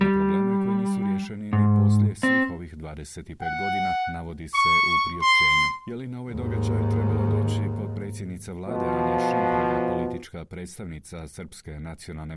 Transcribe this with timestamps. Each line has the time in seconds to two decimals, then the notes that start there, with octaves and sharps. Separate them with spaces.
0.01 G3
1.53 G#2
2.23 C4
3.40 F#5
4.54 C#6
5.21 C6
6.32 D#2 G#2
8.68 B2 F3